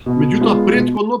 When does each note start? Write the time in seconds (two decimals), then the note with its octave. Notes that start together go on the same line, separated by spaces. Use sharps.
0.06 B2
0.41 G#3 B3 F4
0.75 B2